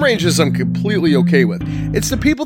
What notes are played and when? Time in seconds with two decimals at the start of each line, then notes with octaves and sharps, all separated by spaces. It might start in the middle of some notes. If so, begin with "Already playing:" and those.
0.01 E3 F#3
0.23 B2 F3
1.07 F3
1.60 G#1 C4 D4
2.11 B1 F#2 B2 D#3